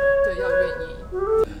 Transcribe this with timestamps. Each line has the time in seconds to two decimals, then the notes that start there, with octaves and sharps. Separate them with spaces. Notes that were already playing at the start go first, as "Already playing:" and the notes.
Already playing: C#5
0.37 B4
0.50 C#5
0.63 B4
1.12 F#4
1.19 G4
1.27 A4